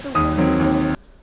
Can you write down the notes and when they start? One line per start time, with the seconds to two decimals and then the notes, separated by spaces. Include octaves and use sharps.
0.15 D#2 D#6
0.37 D#3 F#3 C4
0.59 D#2